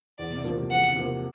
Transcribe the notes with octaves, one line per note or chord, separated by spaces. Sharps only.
E2 D5
C3 F3 A#3
E2 F#5
C3 F3 A#3